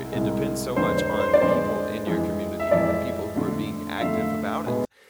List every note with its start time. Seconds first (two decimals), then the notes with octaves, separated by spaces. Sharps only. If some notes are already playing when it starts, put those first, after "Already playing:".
Already playing: C2 C3 G#3
0.12 C2 C3 G#3
0.76 F2 D3 G#3 B3 D4 C5
0.98 C5
1.09 B4
1.20 C5
1.34 D5
1.41 F2 D3 G#3 B3 D4 C5
2.07 F2 E3 G#3
2.60 E5
2.71 F2 E3 G#3 D5
3.36 F2 D3 A3
3.97 F5
4.01 F2 D3 A3 E5
4.66 B2 G#3 B3